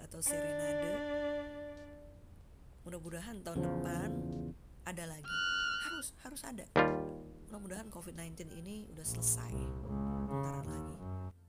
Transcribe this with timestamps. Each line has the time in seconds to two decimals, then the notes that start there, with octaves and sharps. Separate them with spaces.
0.25 D4 D5
3.55 E2 C#3 F3
5.27 F6 F#6
6.76 D#2 G3 F4
9.04 A#1
9.50 C2
9.86 C#2
10.30 C#3
10.65 D#2
10.98 F#2